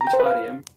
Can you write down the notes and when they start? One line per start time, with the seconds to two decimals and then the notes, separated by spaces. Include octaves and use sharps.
0.01 A#5
0.07 G5
0.13 C5
0.20 B4
0.26 F5